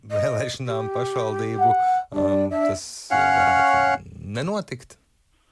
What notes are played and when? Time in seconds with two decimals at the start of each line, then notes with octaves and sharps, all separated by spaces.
0.11 D#5
0.67 G4
1.59 F#5
2.13 G3 D4 D5
2.50 D4 E5
3.11 C#4 C#5 F5 F#5